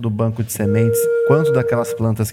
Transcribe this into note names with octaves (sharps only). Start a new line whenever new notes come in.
A#4